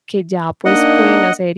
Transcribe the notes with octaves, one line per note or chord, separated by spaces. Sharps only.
A#3 D4 D#4 D#5 F#5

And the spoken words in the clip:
que ya pues pueden hacer